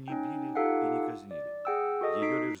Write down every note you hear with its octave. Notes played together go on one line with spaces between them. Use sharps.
C#4 D#4 G5
D#4 F4 G4 A4 F5 F#5
D5
G#4 F#5 G5 D#6 E6
F#4 A4 D#5 D#6
D#4 B6 C7 D7